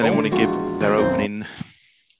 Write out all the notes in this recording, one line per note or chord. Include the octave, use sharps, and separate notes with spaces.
D3
A#1 E2 G#3 F4 F#4
D#3 F#3
B1 F#2 C4 C5